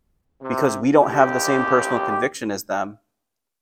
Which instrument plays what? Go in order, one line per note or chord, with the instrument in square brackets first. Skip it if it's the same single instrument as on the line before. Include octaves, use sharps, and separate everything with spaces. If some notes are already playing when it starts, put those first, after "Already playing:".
[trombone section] C3
A1 D#2 G4